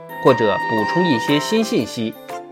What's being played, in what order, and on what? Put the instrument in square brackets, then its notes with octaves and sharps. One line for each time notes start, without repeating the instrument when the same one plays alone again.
[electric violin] A#5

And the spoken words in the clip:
或者补充一些新信息，